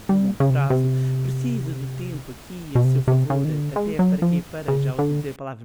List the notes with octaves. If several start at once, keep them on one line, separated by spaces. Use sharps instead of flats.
G3
C#3
C3
C#3
C3
B2
C3
C3
C#3
D#3
D3
G#3
F#3
F3
C#3
D3